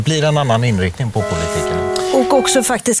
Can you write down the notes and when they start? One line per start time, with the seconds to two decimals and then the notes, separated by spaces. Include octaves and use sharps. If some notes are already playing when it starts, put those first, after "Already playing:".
1.19 G#3 E5
1.56 F#4
2.35 G5